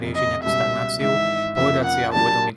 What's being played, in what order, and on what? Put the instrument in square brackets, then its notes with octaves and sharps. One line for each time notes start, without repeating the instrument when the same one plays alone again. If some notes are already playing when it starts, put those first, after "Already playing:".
Already playing: [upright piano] F#1 F2 C3
[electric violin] D#5
[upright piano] C#2 B2 G3 [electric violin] E5
[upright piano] G#1 G#2 E3 [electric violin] E5
[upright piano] F2 C#3 F3 A#3 [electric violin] E5
[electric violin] F#5
[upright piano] A#2 F#3 A#3 D4 G4 [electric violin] A5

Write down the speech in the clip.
riešiť nejakú stagnáciu, povedať si a uvedomiť